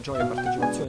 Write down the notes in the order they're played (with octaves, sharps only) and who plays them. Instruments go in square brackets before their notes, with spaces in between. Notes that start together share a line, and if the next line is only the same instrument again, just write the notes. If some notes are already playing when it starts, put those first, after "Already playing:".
[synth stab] E5
[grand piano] B2 [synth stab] F5
[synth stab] G5
F#5
[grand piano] G#3 B3 D4 [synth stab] G#5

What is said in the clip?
gioia e partecipazione